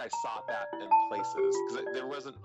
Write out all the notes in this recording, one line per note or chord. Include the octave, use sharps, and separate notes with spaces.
A#5
D5
E4
A5
B4
G4
F4
D5